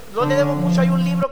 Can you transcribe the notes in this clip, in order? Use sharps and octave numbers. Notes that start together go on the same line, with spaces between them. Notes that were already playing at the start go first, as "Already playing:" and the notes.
D3
F3